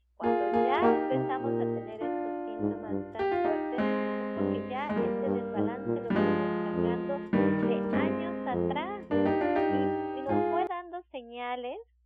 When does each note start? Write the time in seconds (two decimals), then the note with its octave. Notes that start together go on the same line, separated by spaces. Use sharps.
0.23 A#3 F4 G#4
0.53 A#3 F4 G#4
0.76 F4
0.82 A#3 D#4 G4
1.12 C3
1.42 A#2
2.01 D4 F4
2.60 G#2
2.90 G2
3.19 G4
3.32 F4
3.44 D#4 G4
3.78 G#3 C4
4.38 G2
4.89 G#3
4.96 F2 G3 A#3
5.26 G2
5.56 G#2
5.86 A#2
6.10 G3
6.15 G2 F3 G#3
6.75 F2
7.33 G2 D#3 G3
7.63 G3 A#3
7.84 A#3
7.93 G2 G#3 C4
8.52 F2
9.11 G2 A#3 D4
9.26 D#4 G4
9.41 D4 F4
9.56 D#4 G4
9.70 G2
10.29 G#2 F4 G#4